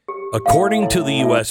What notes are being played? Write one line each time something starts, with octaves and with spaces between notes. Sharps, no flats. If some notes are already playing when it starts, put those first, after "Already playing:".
G4
A2 F5
A2 E4
E5